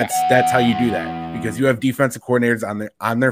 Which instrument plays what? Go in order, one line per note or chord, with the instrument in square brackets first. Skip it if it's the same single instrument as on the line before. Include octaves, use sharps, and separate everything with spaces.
[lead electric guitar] E2 F#5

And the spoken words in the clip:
that's that's how you do that because you have defensive coordinators on their on their